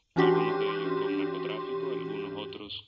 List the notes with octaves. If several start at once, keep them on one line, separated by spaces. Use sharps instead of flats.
E3 C#4 D4 F#4 G4 C6